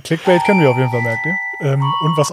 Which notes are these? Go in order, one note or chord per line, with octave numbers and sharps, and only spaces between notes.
G5 A5 A#5
D7
B6
A#5 B5 C#6